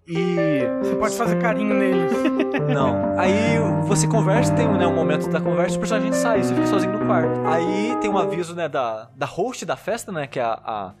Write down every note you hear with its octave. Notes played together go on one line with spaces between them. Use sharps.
G4
D5
C4
G3
G4
F3
C4
C4
G4
C4
G4
D3
G2
G2
G2
D#3
D#3
D#3
D#3
G2
C4
G4
F3
F3
F3
F3
C4
D5
B2
D#4
D#4
B2
B3
G#4
D#4
G#4
G3